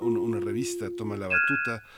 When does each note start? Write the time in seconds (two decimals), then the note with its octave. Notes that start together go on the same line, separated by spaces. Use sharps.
0.02 F4
1.30 F6 F#6 G#6 D#7 E7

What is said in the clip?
una, una revista, toma la batuta